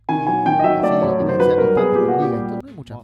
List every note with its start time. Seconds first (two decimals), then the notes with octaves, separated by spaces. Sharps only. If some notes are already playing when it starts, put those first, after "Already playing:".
0.09 D#3 G#5
0.27 F#3 G#5
0.46 D#3 G5
0.60 D#5
0.64 F#3 E5
0.83 A3 D5
1.01 F#2 C#5
1.20 D#3
1.28 C5
1.40 F#3 B4
1.57 G3 A#4
1.76 B3 G#4
1.95 A#2 G4
2.08 F#4
2.14 A#2
2.22 G4
2.33 G3